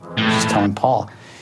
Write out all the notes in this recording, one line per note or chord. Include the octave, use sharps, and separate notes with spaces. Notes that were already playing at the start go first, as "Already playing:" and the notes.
Already playing: F2 E3 G#3
A2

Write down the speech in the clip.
just telling Paul,